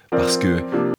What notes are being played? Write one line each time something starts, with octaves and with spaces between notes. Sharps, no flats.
F3 C4 A#4 D5
C3 F3 A#3 D4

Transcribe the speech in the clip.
Parce que